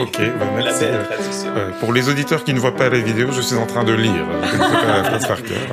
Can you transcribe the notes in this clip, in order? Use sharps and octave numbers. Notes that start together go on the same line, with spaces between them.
E4
C4
E4
E4
G3
E4
E4
B3
B3
G3
D#3
G3
B3
G3
G3
B3
D4
D4
G4